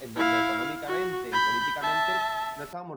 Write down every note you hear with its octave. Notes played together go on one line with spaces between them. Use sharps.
E4 F5
F#4
B5 G6
E5 A5